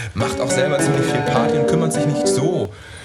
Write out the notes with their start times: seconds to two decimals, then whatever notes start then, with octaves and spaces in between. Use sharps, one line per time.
0.20 G3 C#4
0.49 F#3 D4
0.78 C#3 E3
0.86 D3
0.94 E3
1.08 D3 D4
1.26 B3
1.36 A#3 D4
1.66 G3
1.94 B3 D4
2.24 G3